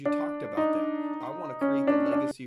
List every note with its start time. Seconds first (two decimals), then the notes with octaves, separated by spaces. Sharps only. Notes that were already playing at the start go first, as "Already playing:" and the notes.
0.05 D4
0.57 D#4
1.61 C#4
1.87 D4
2.12 D4